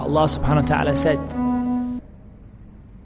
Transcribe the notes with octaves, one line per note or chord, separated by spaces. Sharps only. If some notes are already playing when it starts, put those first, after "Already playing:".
Already playing: D#2 C#3
B3
B3
C#4
B3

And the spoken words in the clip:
Allah subhanahu wa ta'ala said,